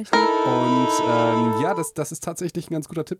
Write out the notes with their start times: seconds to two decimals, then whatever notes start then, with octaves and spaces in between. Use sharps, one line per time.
0.13 D#4 E4 A4 A#4 B5
0.70 A4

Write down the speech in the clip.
Technik. Und ähm, ja, das, das ist tatsächlich ein ganz guter Tipp.